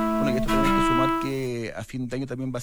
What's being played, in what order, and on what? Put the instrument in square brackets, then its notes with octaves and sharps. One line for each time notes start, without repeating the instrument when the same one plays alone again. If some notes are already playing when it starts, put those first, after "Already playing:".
Already playing: [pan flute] A3 [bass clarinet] E4
[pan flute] A3 [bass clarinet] E4
[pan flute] G3